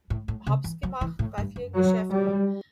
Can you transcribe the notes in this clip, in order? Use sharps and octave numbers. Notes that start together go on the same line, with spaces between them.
A2
A2
C3
E3
F#3
E3
A2
G2
F#2
F#3
G3